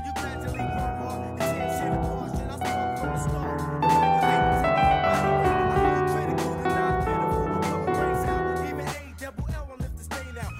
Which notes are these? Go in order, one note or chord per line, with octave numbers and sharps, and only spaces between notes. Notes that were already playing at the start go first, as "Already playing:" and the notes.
Already playing: G5
B1 B2
C2 B2 F#5
C2 B2
C2 C3 E3 E5
F#5
C2 C3 E3
C2 B2
C2 B2 F#5
E2 D3
E2 D3
E2 C3 E3 A5
G5
E2 C3 E3 F#5
G1 G2 D3 E5
G5
F#5
G1 G2 D3 E5
G4
D2 D3 F#4
G4
D2 D3 F#4
C2 C3 E3
C2 C3 E3 F#4
G1 G2 E3 A4
G1 G2 E3 A4
E2 C3 E3 F#4
E2 C3 E3 F#4
D3